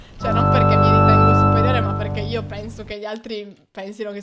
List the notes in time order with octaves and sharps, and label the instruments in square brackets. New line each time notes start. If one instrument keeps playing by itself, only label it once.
[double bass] G1 D3 [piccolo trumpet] E6